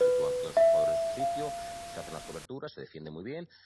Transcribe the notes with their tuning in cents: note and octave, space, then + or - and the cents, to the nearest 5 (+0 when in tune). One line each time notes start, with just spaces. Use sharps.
B4 +15
E5 +10
F5 -25